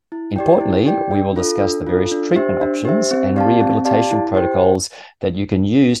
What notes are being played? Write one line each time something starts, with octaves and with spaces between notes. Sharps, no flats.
E4
G4 D5 G5
E4
G4 D5 G5
D4
F4 A4
D4
F4 A4
D4
G4 C5 E5
D4
G4 C5 E5
C4
G4 D5 F5 A5
C4
G4 D5 F5 A5
E4
G4 C5 G5